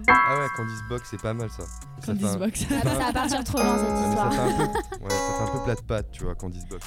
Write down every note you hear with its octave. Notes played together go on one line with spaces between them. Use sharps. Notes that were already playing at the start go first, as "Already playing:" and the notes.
B5 C#6 E6 G6 G#6 C7
C#2 G#5 D#6
C#4 B4